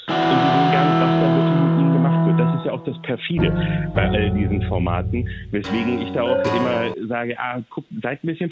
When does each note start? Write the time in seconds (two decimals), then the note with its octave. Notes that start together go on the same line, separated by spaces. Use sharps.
0.09 E3 E4 F#4 D5
3.37 G#1 D#3 F3
3.95 G#1 F2 A2 F#3
5.64 F#2 F#3 G3
6.26 C5 C#5 A5
6.44 A2 F#3 D#4 B5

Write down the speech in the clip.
und sie sehen gar nicht, was da wirklich mit ihnen gemacht wird. Das ist ja auch das Perfide bei all diesen Formaten, weswegen ich da auch immer sage, ah, guck, seid ein bisschen